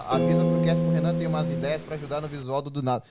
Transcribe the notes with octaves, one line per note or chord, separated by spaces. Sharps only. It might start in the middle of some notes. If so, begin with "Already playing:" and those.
E3 B3 E4 F4 G#4 C5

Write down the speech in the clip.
Avisa pro Cass pro Renan tem umas ideias pra ajudar no visual do do nada.